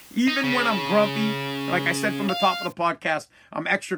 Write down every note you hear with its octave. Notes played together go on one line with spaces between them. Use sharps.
D#4
C#3
F5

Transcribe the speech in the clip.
Even when I'm grumpy, like I said from the top of the podcast, I'm extra